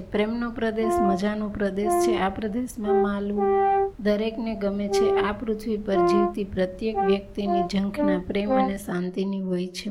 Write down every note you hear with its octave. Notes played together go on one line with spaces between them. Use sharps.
F4
F4
G4
G4
G4
F4
G4
F4
D4
C4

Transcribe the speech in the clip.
પ્રેમનો પ્રદેશ મજાનો પ્રદેશ છે. આ પ્રદેશમાં માલવું દરેકને ગમે છે. આ પૃથ્વી પર જીવતી પ્રત્યેક વ્યક્તિની ઝંખના પ્રેમ અને શાંતિની હોય છે.